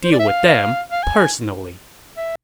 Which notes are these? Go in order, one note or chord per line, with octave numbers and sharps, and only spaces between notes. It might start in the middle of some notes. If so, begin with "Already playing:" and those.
C5
D5
E5
F5
F5
G#5
E5